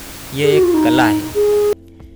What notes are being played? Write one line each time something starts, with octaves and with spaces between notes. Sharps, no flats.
G#4
F#4
F4
D#4
G#4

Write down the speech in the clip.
ये एक कला है।